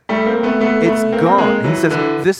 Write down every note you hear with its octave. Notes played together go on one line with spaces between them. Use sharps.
G3 A3
A#3 C4
A3 B3
A3 B3
A3 B3
A#3 C4
A#3 C4
G#3 A#3
E3 F#3
D3 E3